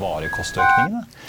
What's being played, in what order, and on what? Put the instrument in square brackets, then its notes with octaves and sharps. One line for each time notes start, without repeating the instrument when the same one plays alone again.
[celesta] G#6
[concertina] F#5 G5 [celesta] C6